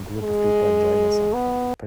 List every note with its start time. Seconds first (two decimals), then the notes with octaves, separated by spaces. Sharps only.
0.20 G#3
1.34 B3